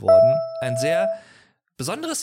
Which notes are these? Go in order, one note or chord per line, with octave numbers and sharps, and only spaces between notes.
E5